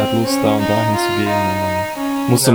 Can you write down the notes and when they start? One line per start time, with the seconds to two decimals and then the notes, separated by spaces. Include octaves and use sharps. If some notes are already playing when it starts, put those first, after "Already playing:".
Already playing: C4
0.26 C#4
0.59 D#4
0.94 F4
1.28 D#4
1.97 C#4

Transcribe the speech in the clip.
hat Lust, da und da hinzugehen. Und dann musste Ja.